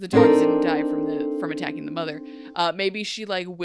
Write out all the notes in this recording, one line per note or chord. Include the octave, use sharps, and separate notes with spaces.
C4 D4 D#4 A4 A#4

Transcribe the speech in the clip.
the dogs didn't die from the from attacking the mother. Uh, maybe she like